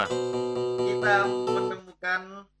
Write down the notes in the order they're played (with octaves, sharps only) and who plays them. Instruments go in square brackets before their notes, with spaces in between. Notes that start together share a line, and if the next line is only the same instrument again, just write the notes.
[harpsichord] B4
B2 C5
B2
B2
B2
B2
B2
B2 A4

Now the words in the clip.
ah? Kita menemukan